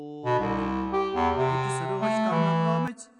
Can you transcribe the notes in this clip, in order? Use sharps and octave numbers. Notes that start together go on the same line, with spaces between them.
B2
C2
G4
E2
C3
A3
E3